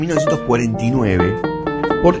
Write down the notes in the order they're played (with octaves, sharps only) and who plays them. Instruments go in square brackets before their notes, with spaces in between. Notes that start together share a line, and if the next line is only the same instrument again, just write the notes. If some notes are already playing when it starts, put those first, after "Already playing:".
[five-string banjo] D#5
[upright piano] A#3 [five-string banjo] D5
[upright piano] E3
G3
C#3
[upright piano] F3 [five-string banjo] A4
[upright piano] D#2 [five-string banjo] A#4
[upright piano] D3 [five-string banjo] A4
[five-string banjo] A#4
[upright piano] E1 [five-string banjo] A4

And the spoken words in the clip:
1949 por